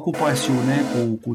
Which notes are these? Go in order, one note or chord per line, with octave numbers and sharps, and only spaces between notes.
A3 B3 C4 D#4 B4 F5